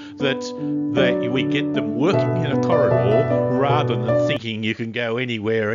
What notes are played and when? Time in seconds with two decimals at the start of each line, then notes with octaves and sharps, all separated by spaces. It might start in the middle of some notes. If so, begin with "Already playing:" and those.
Already playing: D4
0.20 B3
0.58 D3
0.97 F#3 D5
1.36 D3
1.74 A3
2.13 B2 E5
2.52 B3
2.72 D5
2.91 B2 E5
3.11 E5
3.30 B3 D5
3.69 B2
4.08 D4 D5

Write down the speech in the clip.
that that we get them working in a corridor rather than thinking you can go anywhere